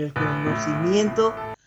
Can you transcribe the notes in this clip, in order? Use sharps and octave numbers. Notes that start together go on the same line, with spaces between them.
A1 B4
A2
A1
A2
A4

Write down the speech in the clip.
el conocimiento